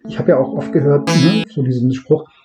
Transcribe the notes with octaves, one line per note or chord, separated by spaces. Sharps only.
A3
C#4
A3
C#4
E3 A3